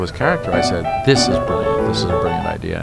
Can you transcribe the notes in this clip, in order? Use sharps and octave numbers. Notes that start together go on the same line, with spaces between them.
B4 D5
E5
B2 D5 F#5
E5 G5
B2 D5 F#5
C#5 E5
A4 C#5
A4 C#5
A2 E3 G4 B4
G4 B4
A4 C#5
F#5 A5
F#5 A5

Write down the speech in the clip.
this character, I said, this is brilliant. This is a brilliant idea,